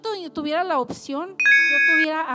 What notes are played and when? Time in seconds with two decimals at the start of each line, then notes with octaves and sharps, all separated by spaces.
1.40 D#7
1.46 G#6
1.52 C#7